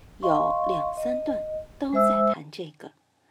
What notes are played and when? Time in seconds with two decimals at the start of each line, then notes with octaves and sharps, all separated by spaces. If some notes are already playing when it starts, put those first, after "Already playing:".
0.23 D#5 F5 C6 C#6
0.97 D#5
1.93 G#3 C5 E5 E6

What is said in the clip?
有两三段都在谈这个。